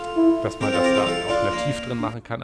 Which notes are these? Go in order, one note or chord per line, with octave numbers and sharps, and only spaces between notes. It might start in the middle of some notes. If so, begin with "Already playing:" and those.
Already playing: F4 A4
E4
C4 G4 A#4
F4 A4
G4 A#4
F4 A4
F4 A4
D4 F4
A#3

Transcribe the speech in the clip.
dass man das da auch nativ drin machen kann.